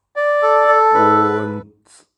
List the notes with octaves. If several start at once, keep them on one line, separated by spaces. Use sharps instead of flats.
D5
A4
A4
B4